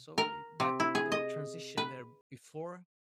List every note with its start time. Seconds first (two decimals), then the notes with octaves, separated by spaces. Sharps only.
0.18 A#4
0.60 C3
0.80 E4
0.95 G#4
1.12 D#5
1.77 B4